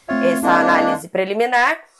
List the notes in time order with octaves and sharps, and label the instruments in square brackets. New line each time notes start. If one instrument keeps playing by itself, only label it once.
[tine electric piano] A3 C4 E5 [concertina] F4 C#5
[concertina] G#3 A#3 D4 [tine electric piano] C4 E4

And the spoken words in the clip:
essa análise preliminar.